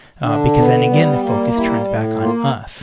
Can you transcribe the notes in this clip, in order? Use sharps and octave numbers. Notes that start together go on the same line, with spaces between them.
D3 D4
B3
G3
A#3
G3 E4
A2
A#3 F4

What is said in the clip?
Uh, because then again, the focus turns back on us.